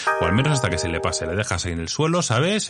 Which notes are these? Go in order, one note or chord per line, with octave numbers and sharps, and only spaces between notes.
G4 A#4 D#5 G5 G#5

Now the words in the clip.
O al menos hasta que se le pase, le dejas ahí en el suelo, ¿sabes?